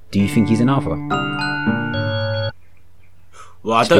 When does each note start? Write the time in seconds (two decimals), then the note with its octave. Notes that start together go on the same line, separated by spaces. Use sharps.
0.19 D3
1.10 C2 D#6 F6 F7
1.39 A5 F#6
1.66 A#2
1.94 G#2 C#5